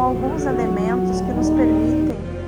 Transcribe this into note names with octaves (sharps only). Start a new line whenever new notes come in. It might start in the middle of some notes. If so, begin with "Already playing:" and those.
Already playing: C4 F#4
A3
D#3 F#4
F#3
F#3
A3
A#2 D#4
C4
C4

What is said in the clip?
alguns elementos que nos permitem